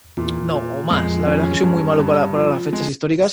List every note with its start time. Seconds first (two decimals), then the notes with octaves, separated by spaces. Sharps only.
0.17 E2 A#2
0.54 A#2
0.90 F2 G#3
1.26 C#4
1.63 G2
1.99 G2
2.36 F3
2.73 G#3